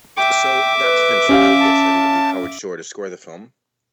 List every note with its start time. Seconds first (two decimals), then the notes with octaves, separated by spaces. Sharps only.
0.17 E5 G5 D6
0.83 B4
1.29 C#4 G4 F5
1.59 A5